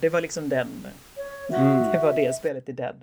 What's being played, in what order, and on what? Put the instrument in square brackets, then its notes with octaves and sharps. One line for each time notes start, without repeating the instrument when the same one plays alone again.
[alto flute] C#5
[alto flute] F#4 [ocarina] E5